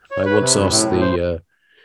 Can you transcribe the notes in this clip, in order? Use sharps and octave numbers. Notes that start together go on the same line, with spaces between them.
C#5
B4
C3
F#2
A2
A2
C5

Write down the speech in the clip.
I once asked the uh,